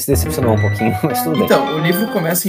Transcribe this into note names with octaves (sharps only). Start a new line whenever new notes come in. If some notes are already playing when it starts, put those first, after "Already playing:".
E2
D#3
G#2
B6
F#5
B3
C6
C#4
D6
F3
G6
C4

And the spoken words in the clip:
se decepcionou um pouquinho, mas tudo bem. Então, o livro começa